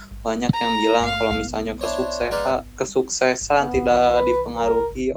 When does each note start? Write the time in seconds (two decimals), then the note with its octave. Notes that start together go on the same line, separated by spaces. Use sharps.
0.53 A#5
1.05 F5
1.81 D4 E4 C5 C#5
2.31 G#3 D#4 B4 D5 F5 F#5
3.60 B3
4.13 B4
4.56 A#4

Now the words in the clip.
banyak yang bilang kalau misalnya kesuksesan kesuksesan tidak dipengaruhi